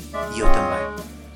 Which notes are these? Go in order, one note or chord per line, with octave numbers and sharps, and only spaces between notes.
G#3 D5 E5
C4 F4 G#4 C#5 D#5
G#3